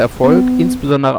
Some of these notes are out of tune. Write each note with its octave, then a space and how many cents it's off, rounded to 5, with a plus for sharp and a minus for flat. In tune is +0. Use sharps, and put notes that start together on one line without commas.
B3 +35